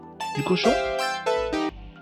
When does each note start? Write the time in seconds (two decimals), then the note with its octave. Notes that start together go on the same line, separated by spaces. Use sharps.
0.21 A5
0.35 G#4 E7
0.64 G4 C5 E5 F5 G5
0.99 G5 C6 E6 G6 A6
1.26 A4 B4 E5 A5
1.53 D#4 G4